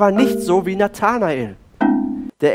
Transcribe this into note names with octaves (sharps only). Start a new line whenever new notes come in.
G#3 A#3 G4 A#4
G#3 A3 B3 C4 D4 E4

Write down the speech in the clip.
war nicht so wie Nathanael, der